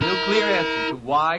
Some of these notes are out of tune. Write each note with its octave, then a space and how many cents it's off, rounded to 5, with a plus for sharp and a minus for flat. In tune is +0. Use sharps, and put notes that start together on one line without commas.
E4 -40 A#4 +0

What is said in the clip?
real clear answer to why